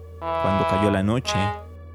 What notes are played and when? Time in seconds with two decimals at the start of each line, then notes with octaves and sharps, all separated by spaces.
0.22 E3
1.26 G#3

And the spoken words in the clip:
cuando cayó la noche,